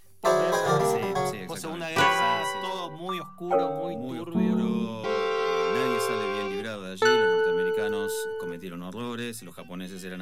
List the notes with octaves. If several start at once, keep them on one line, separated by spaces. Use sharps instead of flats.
F#3 E4 G#4 C5 D5 E5
G#4 B4 C5 D#5 G5 G#5
D3 F3 G4 A#4 D5
G3 A#3 D4
G3
C#3 F#3 F#4
G4 B4 C#5 B5
D6
C#4 A4 A#4 C#5 F5 G5
F#3 A3
G4 A4 C5 F5 C#6
A4 F#6